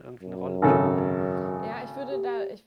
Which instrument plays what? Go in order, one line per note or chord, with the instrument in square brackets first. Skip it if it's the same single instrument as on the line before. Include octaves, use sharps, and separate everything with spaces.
[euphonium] F#2
[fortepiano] G#1 C#3 A4
[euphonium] G4